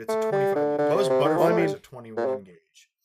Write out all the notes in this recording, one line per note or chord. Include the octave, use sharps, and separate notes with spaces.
A3
G3
D3
D3
C3
C3
D#3
F3
A3
G3
A#2
C3